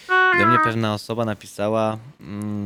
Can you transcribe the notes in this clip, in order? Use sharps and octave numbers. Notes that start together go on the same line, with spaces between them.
F#4
F4
E4
D#4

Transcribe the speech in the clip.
i do mnie pewna osoba napisała,